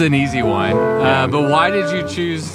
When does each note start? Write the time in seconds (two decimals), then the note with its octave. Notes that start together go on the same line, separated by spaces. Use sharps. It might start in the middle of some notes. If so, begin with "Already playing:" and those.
0.12 F5
0.42 F4 G#4 E5
0.69 C3 A3 B4
1.34 D4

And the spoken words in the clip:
an easy one. Yeah. Uh, but why did you choose